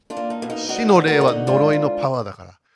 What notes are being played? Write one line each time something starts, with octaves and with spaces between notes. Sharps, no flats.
D4 F4
A#3
D#4
B2
D#4
D2 D#4 F#4
D2
F#4 A#4
D3
D#4 F#4
G#2 D4 F4
G#2